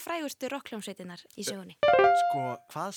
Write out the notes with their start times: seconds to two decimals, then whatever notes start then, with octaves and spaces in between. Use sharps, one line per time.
1.83 D5
1.88 F5
1.93 C5
1.99 G4
2.04 F5